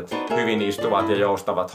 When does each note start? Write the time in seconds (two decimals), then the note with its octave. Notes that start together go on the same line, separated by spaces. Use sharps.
0.11 B3 D4 D#4 F#4 C5
0.30 F#4 G#4 A#4 E5
0.58 F4 F5
0.78 F3 D5
1.00 G2 E4
1.15 B2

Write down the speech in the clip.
hyvin istuvat ja joustavat